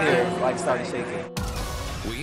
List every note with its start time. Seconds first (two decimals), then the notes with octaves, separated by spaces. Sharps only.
0.06 B2 F3